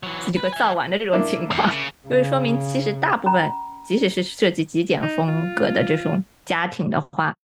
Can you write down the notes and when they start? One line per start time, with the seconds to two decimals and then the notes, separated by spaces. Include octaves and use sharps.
0.03 E3 F#3
0.37 B4
0.53 E5 G#5
1.13 A#3 D4 E4
1.51 E2
1.73 C#3
2.08 C#3
3.26 C#4 A#5 B5
5.03 D#4
5.28 F4